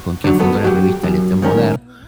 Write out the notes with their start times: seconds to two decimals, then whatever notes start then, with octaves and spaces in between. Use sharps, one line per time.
0.24 D3 F#3
0.39 F#3 A3 B3 A4
0.64 F#3 G4
1.03 F#2
1.42 G#2 D#3 C#4 A#4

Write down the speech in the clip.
con quien fundó la revista Le Temps Moderne,